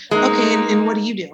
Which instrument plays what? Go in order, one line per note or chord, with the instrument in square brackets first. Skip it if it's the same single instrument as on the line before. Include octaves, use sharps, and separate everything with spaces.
[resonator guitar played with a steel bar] G#3 [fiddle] A#3 D#4